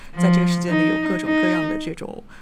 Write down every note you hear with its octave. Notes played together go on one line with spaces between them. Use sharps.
F3
D#4
D#4